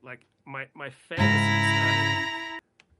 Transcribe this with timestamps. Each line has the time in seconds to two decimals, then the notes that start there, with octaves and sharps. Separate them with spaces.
1.18 G#2 C#3 E4 A#5